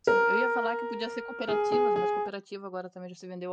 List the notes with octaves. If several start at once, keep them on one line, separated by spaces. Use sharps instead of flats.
A#4
G#4
G#4
G#4